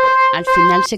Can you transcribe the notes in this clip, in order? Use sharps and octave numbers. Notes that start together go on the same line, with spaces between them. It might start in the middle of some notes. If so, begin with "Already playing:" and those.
Already playing: C5
C5